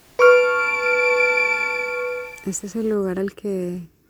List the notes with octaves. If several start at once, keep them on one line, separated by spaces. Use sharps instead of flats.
B4 A5 C#6 F6 D7